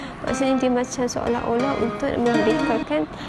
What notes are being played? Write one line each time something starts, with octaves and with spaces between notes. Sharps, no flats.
C4
A#3
G#3
A#3
D#4
D#4
C#4